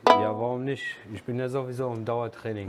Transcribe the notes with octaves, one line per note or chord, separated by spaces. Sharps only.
B3 E4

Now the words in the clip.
Ja, warum nicht? Ich bin ja sowieso im Dauertraining.